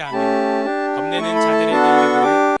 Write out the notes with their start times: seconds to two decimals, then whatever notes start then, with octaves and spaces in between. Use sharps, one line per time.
0.06 B5
0.12 A3 C#4 G4 A5
0.65 D4 G4
1.18 A3 E4 A4 C#6
1.36 B5
1.52 A5
1.71 B3 D4 F#4 A4 A5
1.97 C#6
2.23 D4 G4 D6